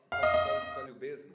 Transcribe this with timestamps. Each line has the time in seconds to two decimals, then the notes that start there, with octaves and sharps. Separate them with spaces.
0.12 F5
0.23 D#5
0.34 D#5